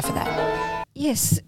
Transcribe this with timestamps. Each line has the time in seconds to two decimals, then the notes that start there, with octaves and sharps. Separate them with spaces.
0.04 C#3 A#3 C6
0.25 D3 D#3 A#3 E4 E5 F#5
0.38 A4 A#4 D5 A5
0.54 E3 B4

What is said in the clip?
for that? Yes.